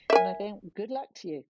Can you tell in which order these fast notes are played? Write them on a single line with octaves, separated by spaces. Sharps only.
E5 A#4 G#5